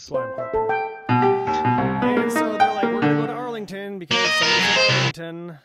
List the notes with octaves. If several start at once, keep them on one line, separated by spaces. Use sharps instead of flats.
C5
E5
A4
G5
B2
G4
D#2
B2
C2
B3
A#3
D#4
G5
A#3
D3
A#3
D#5
B3 A#4
F#3 G#4
C5
C2